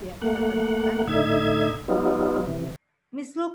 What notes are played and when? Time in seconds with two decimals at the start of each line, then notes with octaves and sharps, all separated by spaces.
0.22 A3 A#3 F#5
1.07 A2 D3 D#4 E5 G#6
1.88 F#3 G3 B3 D#4 F4
2.47 C3 E3